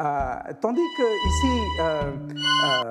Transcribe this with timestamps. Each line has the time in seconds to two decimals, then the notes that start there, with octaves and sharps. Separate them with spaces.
0.20 C#4
0.80 B5
1.24 D#2
2.01 D3
2.40 C6 F#6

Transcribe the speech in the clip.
tandis qu'ici, on,